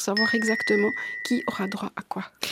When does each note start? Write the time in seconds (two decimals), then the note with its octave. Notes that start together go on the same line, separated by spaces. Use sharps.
0.17 A#6
0.48 B6